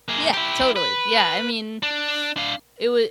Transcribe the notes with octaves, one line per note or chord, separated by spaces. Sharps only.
A#3 G#4
E4 G4
B4
D4
D4 F5